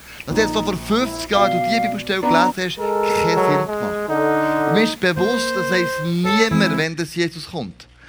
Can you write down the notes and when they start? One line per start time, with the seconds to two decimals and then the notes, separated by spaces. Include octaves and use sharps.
0.30 A#1 D#4
1.00 E4
1.33 B2 D5 F5 G7
2.23 B3 D4 A#5
2.78 G#3 A4 A#4
3.36 F#3
3.68 G#3
4.09 D3 D#4
5.17 A#3 C5
6.25 A4 C#5 A5
6.51 E3 G#3 C4 E4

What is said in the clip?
Das hat so vor 50 Jahren, du diese Bibelstelle gelesen hast, keinen Sinn gemacht. Und mir ist bewusst, dass es niemand, wenn das Jesus kommt.